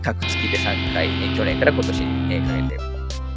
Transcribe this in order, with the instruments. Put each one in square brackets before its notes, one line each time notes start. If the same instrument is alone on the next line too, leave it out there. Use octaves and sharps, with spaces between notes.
[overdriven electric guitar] C2 F4